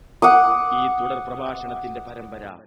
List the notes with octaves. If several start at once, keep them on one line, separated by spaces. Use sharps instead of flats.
F#5 D6 D#6